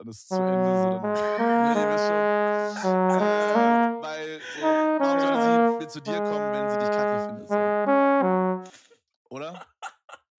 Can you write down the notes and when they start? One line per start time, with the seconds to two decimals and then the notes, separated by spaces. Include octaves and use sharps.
0.32 F#3
1.03 G#3
1.39 A#3
1.75 G#3
2.84 F#3
3.20 G#3
3.55 A#3
4.63 D#4
5.00 C#4
5.35 A#3
6.08 G#3
7.51 G#3
7.87 C#4
8.23 F#3